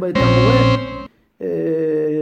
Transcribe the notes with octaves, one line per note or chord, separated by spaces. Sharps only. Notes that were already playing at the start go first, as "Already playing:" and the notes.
A#1 G#3 C4 C#4 C5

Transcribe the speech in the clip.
בה את המורה. אה,